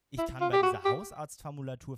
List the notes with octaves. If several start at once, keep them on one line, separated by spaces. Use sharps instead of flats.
E4
F4
G4
F#4
G4